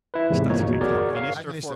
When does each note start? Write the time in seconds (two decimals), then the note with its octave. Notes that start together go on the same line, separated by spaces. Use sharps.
0.14 E4 B4
0.30 E2 G#2 C3 A3
0.50 G1 A#2 A#3 D#4 C#5
0.69 B1 E2 B2 F#3
0.81 F#4 G#4 A#4 C#5 D5
1.15 C#5 F5